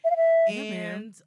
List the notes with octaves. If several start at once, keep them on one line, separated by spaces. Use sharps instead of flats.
E5
F5
E5